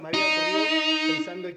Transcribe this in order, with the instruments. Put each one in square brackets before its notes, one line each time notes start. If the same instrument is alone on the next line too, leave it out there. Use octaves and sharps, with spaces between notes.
[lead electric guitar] D#4